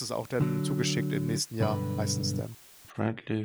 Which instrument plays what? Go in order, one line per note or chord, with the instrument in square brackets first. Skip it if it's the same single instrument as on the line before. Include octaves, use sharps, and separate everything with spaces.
[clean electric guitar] D3 F#3
B1 G2 D3 B4